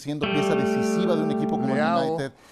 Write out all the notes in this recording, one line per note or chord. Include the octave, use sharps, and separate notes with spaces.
G3 A3